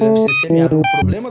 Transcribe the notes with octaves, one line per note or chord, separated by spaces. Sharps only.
A3
D#6
E3
D#3
G5
F#2